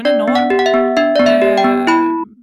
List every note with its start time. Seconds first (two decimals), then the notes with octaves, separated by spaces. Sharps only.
0.05 D4 D5
0.28 B3
0.35 F#5
0.50 G4
0.59 F#5
0.66 E5
0.74 B3
0.97 D4 E5
1.16 B3 D5
1.26 E5
1.42 G4
1.58 G5
1.64 B3
1.87 E4 B5